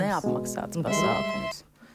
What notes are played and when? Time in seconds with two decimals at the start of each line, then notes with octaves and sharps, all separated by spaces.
0.24 B2 G#3
0.88 G3 G#3 E5 C6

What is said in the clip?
neapmaksāts pasākums.